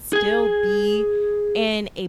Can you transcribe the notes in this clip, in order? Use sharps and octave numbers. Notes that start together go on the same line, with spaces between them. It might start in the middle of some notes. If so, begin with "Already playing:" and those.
G#4 G#5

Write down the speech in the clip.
still be in a